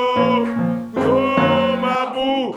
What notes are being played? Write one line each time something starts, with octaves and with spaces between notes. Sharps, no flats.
A#2 F3 A#3 C#4
A#2 F3
F#2 D#3 G#3 C4
F#2 D#3 F#3 A#3